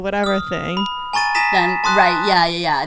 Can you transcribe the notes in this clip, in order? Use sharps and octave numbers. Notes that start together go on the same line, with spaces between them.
D#6 F6
B5
G#5 A#5 C#6 A6 D#7
G#5 A#5 D#6 A#6 B6 E7
A5 C6 D#6 F#6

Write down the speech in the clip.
whatever thing. then right, yeah, yeah, yeah.